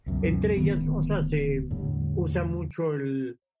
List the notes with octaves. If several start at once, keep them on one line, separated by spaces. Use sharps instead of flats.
C#2 F#2 B2
D1 D2 D#3 B3
E2 A2 D3 G3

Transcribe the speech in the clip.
Entre ellas, o sea, se usa mucho el,